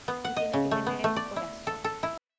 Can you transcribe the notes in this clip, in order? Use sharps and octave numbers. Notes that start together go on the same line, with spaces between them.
B3
F#5
D#5
C#3
A3
B3
A3
D5
E4
A4
A4
E4